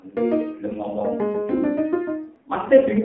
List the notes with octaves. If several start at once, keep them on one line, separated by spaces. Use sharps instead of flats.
A#3
D#4
A#3
G#3
G#3
C4
D4
D#4
F4
D#4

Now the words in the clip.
Nanti belum ngomong, jujur. Maksudnya